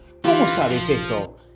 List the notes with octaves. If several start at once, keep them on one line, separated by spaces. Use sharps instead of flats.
E3 F4 G4
F3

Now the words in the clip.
¿Cómo sabes esto?